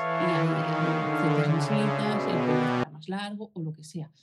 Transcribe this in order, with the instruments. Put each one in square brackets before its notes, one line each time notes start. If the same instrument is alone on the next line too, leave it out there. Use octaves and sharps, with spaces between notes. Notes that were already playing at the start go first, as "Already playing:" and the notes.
Already playing: [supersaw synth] E3 [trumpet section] E4 A4 C#5 F5
[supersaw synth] D#3 [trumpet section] F4 G#4 C#5 F5
[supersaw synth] D3
[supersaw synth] C#3 [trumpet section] D4 F4 G#4 C#5 E5
[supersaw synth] B2
[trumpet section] F#4 B4 D5 G5